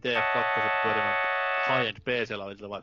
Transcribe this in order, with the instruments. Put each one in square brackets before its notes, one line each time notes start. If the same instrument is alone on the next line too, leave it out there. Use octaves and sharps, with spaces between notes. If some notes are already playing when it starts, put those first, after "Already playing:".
[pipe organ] C#5 D#5 E5 F#5 A5